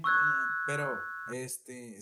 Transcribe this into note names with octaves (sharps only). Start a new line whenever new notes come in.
C#6 E6 F#6 G#6